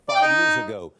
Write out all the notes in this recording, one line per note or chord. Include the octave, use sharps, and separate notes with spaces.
D5
G5
D#4